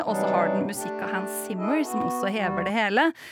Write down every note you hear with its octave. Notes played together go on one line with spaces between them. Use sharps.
C3 E3 F#3 G3 D4 D#4
A3 D4 G4
D4 E4 G#4 A4 D#5
B3 F#4
D#2 G3 F#4